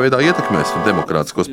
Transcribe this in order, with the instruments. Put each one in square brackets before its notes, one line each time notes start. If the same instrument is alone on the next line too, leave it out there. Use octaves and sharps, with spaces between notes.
[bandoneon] A3 B3 G4 C#5 B5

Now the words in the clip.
veidā ietekmēs demokrātiskos